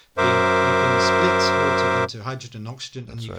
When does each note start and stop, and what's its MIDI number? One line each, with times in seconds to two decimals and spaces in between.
0.18 2.04 42
0.18 2.04 70
0.18 2.04 72
0.18 2.04 76
0.18 2.04 86